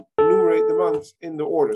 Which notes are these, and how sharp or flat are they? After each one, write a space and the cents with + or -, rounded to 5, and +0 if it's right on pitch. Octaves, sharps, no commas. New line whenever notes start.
A4 -10